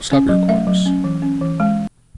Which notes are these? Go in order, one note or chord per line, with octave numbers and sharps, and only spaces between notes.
C#4
F#3
A3 E5
F#3
C#4
E3
C#4
E3
G#3